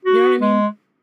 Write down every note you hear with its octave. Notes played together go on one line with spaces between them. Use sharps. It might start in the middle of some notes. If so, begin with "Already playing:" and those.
F#4
G#3